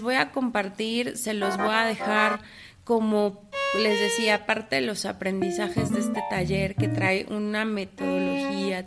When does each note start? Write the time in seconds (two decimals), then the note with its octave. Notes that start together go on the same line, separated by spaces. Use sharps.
1.41 F#2 A3 F4 F#4 F#5
1.58 G#2 F3 B3 F4 D#5 G5
1.72 B3
1.99 G3 C4 F4
2.15 G#4 D5 F#5 C6 D#6
3.54 C#5
3.89 A#4
5.42 F4
5.77 B1 F#2 C#3 F4 D#5
5.90 A3 B3 D5
6.14 D5 F5 G5 A5 A#5
6.36 D#2
6.78 A#2 D4 D#4
7.99 C#4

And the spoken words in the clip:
voy a compartir, se los voy a dejar como les decía, parte de los aprendizajes de este taller que trae una metodología,